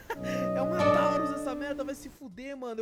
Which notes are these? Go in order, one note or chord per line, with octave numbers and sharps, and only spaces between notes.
B1 C#4 D#5
D4 A4 D5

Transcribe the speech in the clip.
é uma Taurus essa merda, vai se fuder, mano.